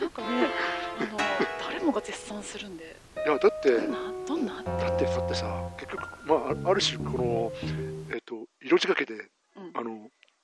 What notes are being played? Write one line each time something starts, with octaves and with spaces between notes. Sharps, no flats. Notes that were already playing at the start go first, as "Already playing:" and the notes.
F3 E4 F4 A4
F#4 G#4 A#4 B4 E5
D#5
F#4
F2
F6
A4
C#2
D#3
D2
F1
C5
D#2
G4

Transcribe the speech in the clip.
なんかねあの誰もが絶賛するんでいやだってどんなどんなってだってだってさ結局まああある種このえっ、と色仕掛けでうんあの